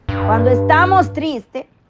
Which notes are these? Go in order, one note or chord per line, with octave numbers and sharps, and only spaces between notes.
G2